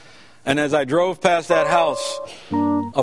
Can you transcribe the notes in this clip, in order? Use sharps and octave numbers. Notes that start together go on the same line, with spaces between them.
C#5 D5 C6
G2 A#3 D4 A#5